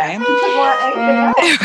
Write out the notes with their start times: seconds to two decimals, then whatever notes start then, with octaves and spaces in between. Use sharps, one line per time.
0.18 B4
0.63 D#5
0.95 A#3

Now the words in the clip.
Okay? Who could want anything else?